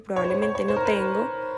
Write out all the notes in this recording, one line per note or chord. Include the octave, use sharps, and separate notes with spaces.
C#5
C5
C#5
C#5
C#5
C5
A#4
B4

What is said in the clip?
probablemente no tengo